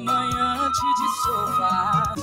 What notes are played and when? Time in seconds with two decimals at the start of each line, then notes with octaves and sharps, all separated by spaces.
0.07 E6
0.18 D#6
0.38 E6
0.59 D#6
0.80 B5
1.00 C6
1.11 D#6
1.22 E6
1.32 D#6
1.52 D#6
1.63 D#6
1.73 E6
1.84 D#6